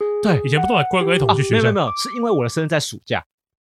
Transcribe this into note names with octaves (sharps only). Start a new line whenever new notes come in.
G#4
F#5
G4
D6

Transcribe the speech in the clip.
对，以前不都买乖乖桶去学校？没有没有，是因为我的生日在暑假